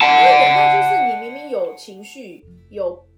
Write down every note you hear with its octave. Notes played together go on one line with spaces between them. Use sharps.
F#5 A5